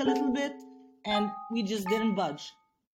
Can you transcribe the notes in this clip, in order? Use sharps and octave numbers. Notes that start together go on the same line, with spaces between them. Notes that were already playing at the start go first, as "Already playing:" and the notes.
C4 G#4 A4 F#5 A5
G5 G#5 D#6
A5 D#6 C#7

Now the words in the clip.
a little bit, and we just didn't budge.